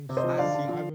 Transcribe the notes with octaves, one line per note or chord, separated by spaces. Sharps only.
C3
C5 D#5
F3
D3 D5 F5
D3
F3